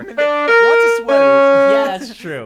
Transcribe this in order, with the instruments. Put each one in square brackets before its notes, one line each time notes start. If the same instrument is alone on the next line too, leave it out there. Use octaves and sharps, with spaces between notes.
[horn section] D4
A#4
C#4